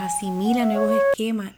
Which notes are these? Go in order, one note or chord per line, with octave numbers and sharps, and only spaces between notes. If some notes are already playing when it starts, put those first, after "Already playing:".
Already playing: G#5
F#5
E5
C#5
C#5